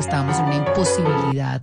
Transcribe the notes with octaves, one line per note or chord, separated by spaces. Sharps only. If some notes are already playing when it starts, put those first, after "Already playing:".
Already playing: F#2
F5
C#3 F3 F#5
D5
F#2 C#5
B4
C#3 F3 A4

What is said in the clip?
estábamos en una imposibilidad